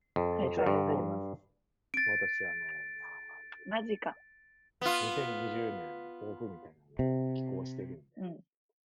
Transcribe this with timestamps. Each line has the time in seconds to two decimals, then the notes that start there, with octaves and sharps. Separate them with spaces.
0.16 F2
0.66 G2
1.94 A6 D7
4.81 B3 F4
6.99 C3